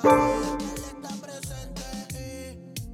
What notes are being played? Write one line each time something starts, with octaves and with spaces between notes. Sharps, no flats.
D4 A4 C5 D6